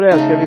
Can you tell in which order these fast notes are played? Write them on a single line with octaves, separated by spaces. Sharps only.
D#4 C#3 A3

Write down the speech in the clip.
det här ska vi